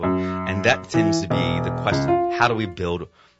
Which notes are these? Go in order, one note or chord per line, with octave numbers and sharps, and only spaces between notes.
F#2
E3
E1
C#2
F4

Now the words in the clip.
of, and that tends to be the question: How do we build